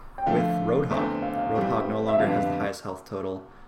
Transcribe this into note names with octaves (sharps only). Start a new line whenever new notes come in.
G5
D3 F3 A3 F5
E2 D3 A3 C4
F5
F5
E3 G3 C4 G4
E5
F2 D3 G3 B3 F5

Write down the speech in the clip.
with Roadhog. Roadhog no longer has the highest health total